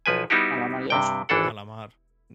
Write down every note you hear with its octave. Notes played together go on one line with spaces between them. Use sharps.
B1 F3 B4 G#5
G3 B3 D#4 E4 F#4 G4
G2 C3 G5
G#1 E3 D4 A4 F#5